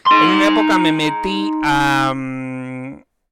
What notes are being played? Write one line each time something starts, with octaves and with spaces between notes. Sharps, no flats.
D#4 C6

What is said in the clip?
En una época me metí a. mm,